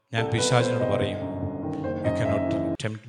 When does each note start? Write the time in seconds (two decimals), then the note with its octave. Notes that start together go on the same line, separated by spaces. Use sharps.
0.17 C2 A4
0.38 B2 B4
0.59 B2 C5
0.80 C2 D#5
1.00 G1
1.21 F#2
1.42 G1
1.63 D#3
1.84 F#1 C5
2.04 F#2 D#5
2.25 F#1 E5
2.46 E3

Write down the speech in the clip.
ഞാൻ പിശാചിനോട് പറയും യു കനോട്ട് ടെംപ്റ്റ്